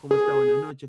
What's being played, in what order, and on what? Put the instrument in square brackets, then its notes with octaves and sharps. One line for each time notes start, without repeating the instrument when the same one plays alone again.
[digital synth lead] G#4